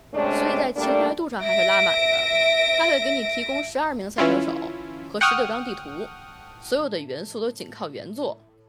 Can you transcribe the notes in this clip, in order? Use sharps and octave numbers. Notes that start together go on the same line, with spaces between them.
C3 G#3 A3 C#4 D4
G3 A3 A#3 D4
E5 A#6 D7
E3 C#4 E4 F4
F#5 G5 C#6 D#6 F6